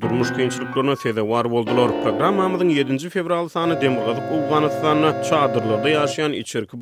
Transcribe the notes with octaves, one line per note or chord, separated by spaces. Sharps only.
E2 B2 F3 F#3
B2 C4 F#6 G6
C#6
A2 F3 D4 F4 F#4 A#4
A2 C3 C#5 F5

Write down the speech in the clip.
durmuş kıyınçlıklarına sede var oldular. Programamızın 7. fevral sani Demirgazık Uğanistan'a çadırlı şaharlarda yaşayan içerki